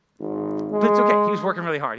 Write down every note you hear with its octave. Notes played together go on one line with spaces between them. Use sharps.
G#1
G#3